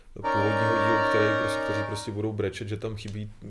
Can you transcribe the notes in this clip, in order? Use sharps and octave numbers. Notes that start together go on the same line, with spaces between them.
C#4 D#4 A#4 D5 A#5